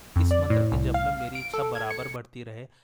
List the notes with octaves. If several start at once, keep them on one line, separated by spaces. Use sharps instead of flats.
F2
D5
A2
C2
F5
D7
A4
G#6
C#7